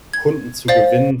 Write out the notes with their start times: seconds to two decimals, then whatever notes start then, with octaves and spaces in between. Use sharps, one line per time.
0.14 G#6
0.68 C5 D5 F5 A6